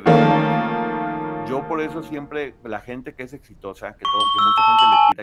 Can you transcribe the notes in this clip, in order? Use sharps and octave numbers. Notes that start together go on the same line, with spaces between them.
D#3 F3 A3 A#3 C#4
C#6
G7
E6
A5
F#7
G#5